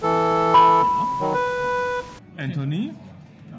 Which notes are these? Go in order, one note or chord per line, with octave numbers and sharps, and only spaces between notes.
E3 A4
B5
D#3 F#3
B4